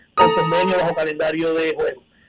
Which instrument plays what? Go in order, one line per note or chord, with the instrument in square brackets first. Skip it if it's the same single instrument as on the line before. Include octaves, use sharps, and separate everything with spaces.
[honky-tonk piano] A4 A#5 D#6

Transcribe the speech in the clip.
por convenio bajo calendario de juego.